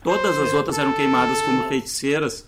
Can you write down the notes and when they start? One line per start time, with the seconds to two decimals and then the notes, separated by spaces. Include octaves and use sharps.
0.09 C5
0.73 A4